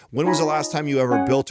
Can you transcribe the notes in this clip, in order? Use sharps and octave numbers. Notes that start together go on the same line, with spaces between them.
D#4 F4 C#5 G#5 A#5 B5
D#5 A5
C#4 G#4 C#5 F#5 G#5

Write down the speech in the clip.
when was the last time you ever built